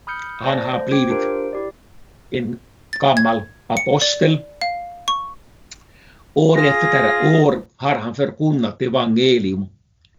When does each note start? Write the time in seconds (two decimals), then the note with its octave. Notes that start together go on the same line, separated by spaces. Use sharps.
0.07 B5 D#6 F6 G6 C#7
0.43 A3 C5 D5 A5 A#6
0.74 A3 C5
0.91 G5 D6 G#6 D7
1.10 D4 F4 G4 A#4 C5 D7
1.53 E4 G4 D5
2.93 A6
3.17 G#6
3.77 C#7
4.02 D5
4.61 F5
5.08 C#6
6.55 F4 G#4 A#6